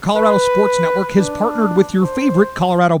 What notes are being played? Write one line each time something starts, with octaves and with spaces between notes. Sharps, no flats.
B4
D4
C5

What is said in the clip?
Colorado Sports Network has partnered with your favorite Colorado